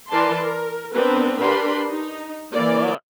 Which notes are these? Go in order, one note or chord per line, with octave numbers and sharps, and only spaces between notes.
E3 A#4 B4 D5 A5 C6
A#4
B3 C4 D4 A#4 B4
D4 G4 A#4 B4 B5 C6
D#4
E3 A#3 D5